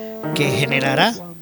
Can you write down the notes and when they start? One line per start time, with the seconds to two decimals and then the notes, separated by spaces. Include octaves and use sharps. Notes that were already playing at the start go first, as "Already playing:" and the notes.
Already playing: A3
0.23 D#3
0.33 F#3
0.42 G3
0.52 A3
0.62 A#3
0.71 C4
0.82 D4